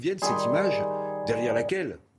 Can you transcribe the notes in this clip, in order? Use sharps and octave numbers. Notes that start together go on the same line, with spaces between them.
D#3 G3 G#4 C6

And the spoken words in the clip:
viennent, cette image derrière laquelle,